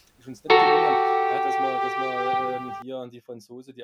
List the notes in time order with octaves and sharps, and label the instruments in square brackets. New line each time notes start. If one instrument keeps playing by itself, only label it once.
[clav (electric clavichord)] F#4 A4 A#5 [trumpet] G4